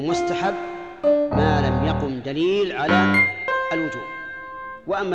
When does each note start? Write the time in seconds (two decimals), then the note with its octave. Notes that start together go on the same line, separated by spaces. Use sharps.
0.09 F4
1.03 D4
1.31 D#1
2.88 G2
3.14 C7
3.48 C5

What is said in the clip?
مستحب ما لم يقم دليل على الوجوب. وأما